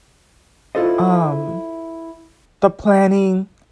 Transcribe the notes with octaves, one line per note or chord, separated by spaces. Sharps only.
E4 F4 A4 C5 D#5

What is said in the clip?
um, the planning,